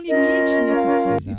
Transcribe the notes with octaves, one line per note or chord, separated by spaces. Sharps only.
C#4 F4 A#4 D#5
F5